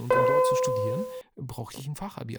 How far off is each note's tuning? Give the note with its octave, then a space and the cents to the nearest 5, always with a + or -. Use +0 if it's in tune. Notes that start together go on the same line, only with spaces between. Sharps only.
C5 -45